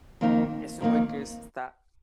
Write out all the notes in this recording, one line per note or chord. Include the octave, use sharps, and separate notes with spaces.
F2 D#3 A#3 D#4
F2 D#3 A#3 D#4